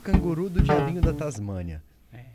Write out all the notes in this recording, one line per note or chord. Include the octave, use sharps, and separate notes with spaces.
D3
C#3
D3
C#3
D3